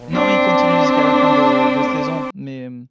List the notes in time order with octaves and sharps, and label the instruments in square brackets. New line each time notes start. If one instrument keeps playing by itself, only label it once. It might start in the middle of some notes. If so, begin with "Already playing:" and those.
[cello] C4 D4